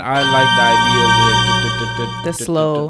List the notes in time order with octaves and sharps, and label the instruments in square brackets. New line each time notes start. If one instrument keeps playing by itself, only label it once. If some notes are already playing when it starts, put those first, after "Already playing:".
[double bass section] A#1 F#3 [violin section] A#5 D6 G6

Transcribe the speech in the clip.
I like the idea of just like The tut, slow.